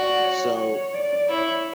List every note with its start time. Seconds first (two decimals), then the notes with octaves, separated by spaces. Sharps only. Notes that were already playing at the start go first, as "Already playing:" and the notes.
Already playing: F#4 D5
0.24 C#5
0.58 C#5
0.95 D5
1.29 E4 C#5